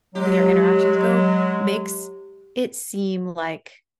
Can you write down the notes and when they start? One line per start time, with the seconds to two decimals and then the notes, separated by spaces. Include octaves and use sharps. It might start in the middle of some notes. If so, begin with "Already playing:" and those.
0.15 F#3 G#3 G4